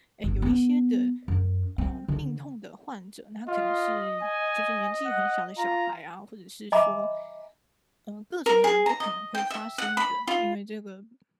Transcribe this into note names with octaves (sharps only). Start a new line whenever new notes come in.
G1
B3
F#2
C4
D3
F4 D#5
G#5
F#5
F4 A#5
D#5 E5 G#5 A#5 B5 D6
A#4
G#4
A#5
D#5
G5
E5
F#5
B5
F4